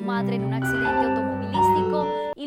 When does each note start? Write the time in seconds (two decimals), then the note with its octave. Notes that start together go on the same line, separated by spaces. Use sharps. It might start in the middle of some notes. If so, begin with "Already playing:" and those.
Already playing: G3
0.16 C3
0.39 C3
0.62 G4 F#6
0.75 F#6
0.85 C4 A5
0.97 A5
1.08 G2
1.32 G2
1.54 F#3 A#5
1.77 A4
2.01 D4